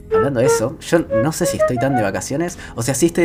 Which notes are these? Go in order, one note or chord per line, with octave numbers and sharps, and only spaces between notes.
A4
A#4
C#5
C#5
D#5
F5
F5
F#5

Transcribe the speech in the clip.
hablando de eso, yo no sé si estoy tan de vacaciones, o sea, sí estoy